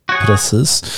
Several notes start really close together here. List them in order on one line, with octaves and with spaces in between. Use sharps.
F#4 C#5 G#4